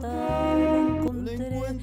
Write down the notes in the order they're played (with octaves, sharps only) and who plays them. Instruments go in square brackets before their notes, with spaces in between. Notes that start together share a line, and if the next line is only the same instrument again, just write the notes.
[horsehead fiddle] D#4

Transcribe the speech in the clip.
tarde encontré